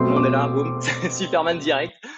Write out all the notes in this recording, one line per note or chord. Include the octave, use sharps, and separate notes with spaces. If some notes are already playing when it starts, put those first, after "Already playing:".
Already playing: B2 F#3 A3 C4 C6
D6